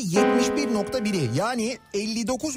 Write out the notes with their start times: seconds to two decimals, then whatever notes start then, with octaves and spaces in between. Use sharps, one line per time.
0.16 G#3 B3 C4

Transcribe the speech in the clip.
71.1'i yani 59